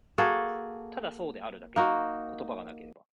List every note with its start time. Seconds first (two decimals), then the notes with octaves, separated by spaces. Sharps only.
0.18 A#3 F#4 G#4 A4
1.76 A#3 D#4 F#4